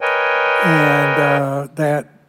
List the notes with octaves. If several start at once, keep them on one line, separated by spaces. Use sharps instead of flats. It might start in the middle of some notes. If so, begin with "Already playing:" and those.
A#4 B4 C#5 D#5 G5 G#5